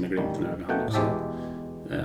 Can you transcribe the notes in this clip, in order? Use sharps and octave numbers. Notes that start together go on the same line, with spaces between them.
A1 D#3 G3
B2 A3 A#3 F#5 G5
E2 B2 G#3 G4 E5 A5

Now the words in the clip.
med glimten i ögat han också. Ja. Eh,